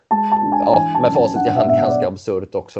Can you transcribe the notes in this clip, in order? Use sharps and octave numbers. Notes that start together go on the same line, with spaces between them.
G#3 A5
A5
D4
G#5
E3 G#5
A5
F#2
A5
D4 F#5
E5
B2 E5
F#5
D5